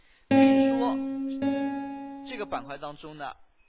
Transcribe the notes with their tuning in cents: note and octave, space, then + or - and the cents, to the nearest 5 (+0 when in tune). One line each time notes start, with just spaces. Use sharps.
C#4 -45
C#4 +0